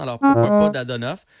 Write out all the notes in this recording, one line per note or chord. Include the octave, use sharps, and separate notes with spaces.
C#4
A#2
G#3